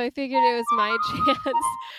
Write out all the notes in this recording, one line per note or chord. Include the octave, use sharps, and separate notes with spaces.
A#5
D6
C6
F6
D#6
D#6
A#5
C6